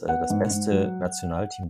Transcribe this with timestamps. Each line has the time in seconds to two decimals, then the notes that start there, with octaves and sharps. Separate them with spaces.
0.08 B3 F#5
0.30 G#2
0.51 G#2
0.72 F#3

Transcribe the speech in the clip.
äh, das beste Nationalteam